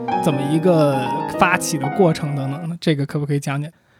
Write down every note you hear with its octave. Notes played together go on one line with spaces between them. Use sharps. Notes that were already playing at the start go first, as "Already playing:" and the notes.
Already playing: B2 A#3
G5
F#3 G#5
D4
D#3
C#4
G#3 G#5
A#5
D#3
A5
E3 D#5
C4
G#3
F#5
F5